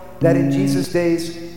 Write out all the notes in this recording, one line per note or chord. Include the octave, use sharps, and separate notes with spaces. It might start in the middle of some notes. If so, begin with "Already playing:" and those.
C#3